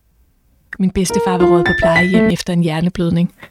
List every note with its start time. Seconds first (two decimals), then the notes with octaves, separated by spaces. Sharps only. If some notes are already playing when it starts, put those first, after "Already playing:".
1.10 A#4
1.40 F4
1.66 A6
1.82 E5
1.96 B6
2.14 A3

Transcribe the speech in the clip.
Min bedstefar var råd på plejehjem efter en hjerneblødning,